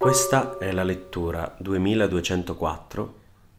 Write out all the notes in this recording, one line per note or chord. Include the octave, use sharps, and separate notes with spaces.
F#4 G4 C#5 A#5 D6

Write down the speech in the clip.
Questa è la lettura 2204